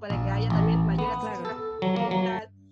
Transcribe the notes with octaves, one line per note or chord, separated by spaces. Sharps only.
A#1
A1
B3
A4
F#3
A#3
F#3